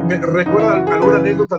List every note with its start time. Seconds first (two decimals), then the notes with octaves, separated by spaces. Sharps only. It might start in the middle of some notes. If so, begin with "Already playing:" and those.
Already playing: F#2 C#3 E3 D#4
0.46 F#2 C#3 E3 D#4
0.59 E4
0.74 F#4
0.87 G#4
1.01 F#2 C#3 E3 B4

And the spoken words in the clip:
me recuerda alguna anécdota